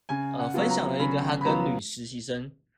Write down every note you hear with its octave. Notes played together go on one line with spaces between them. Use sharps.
C#3 G#5
F#5
F#3 B3 F4
A#5
C#3 B5
B5
F#3 B3 F4 A#5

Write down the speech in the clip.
呃，分享了一个他跟女实习生